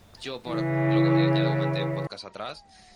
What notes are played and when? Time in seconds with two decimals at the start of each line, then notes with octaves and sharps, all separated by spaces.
0.48 C#3 E3